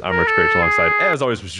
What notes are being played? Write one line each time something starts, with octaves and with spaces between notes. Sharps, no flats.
A#4
A4
G#4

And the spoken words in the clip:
I'm Rich Kraetsch alongside, as always, Mr.